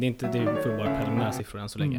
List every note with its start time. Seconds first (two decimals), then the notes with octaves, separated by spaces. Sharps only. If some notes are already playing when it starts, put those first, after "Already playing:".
0.24 F#3 E5
0.39 D#3
0.46 D5
0.55 A3 C#5
0.70 A3
0.85 C#2 E5
1.02 C3
1.17 B2 G5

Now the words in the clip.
Det är, inte, det är för bara preliminära siffror än så länge.